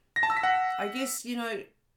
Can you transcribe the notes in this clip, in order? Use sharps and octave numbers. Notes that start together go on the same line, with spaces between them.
A#6
A5
E6
B6
F#5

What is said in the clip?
I guess, you know,